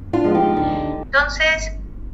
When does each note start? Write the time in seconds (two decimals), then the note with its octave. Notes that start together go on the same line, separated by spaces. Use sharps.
0.13 D4 F4
0.24 F3 G#3 B3
0.35 D#4 G4
0.56 D3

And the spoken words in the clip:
entonces,